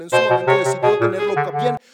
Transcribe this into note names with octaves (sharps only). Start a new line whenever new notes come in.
B2 C5
B2
C3 C#5
C3
B2 G#4
A#2
G#4
D3
D3